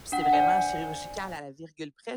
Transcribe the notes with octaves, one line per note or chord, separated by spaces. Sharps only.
D4 F#5
C5 D5 G#5